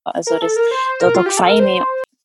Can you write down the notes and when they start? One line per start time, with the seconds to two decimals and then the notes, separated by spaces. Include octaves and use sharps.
0.27 A#4
0.42 A4
0.56 A#4
0.71 C5
0.86 C5
1.01 A#4
1.15 F4
1.26 G4
1.37 A4
1.48 A#4
1.59 C5